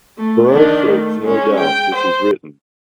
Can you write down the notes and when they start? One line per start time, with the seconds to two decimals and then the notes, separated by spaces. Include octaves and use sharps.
0.18 A3
0.50 D#3 D4
0.92 A3
1.23 G#3 C#4
1.60 G5
1.95 C5